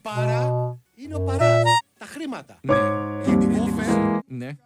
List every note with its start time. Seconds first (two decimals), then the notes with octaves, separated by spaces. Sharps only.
0.13 B2
1.07 F#2
1.40 A#2 E5
1.65 A#5
2.69 G#2 C#5 D6 G#6
3.25 D#2 G3 C4
3.87 E3 G#3 A#3